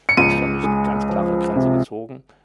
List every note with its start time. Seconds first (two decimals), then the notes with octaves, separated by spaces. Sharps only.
0.09 C#7
0.17 C#2 D#7
0.63 G#3
1.09 F3
1.56 C3